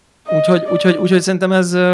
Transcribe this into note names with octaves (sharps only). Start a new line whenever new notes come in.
D#5
D5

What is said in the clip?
Úgyhogy, úgyhogy, úgyhogy szerintem ez,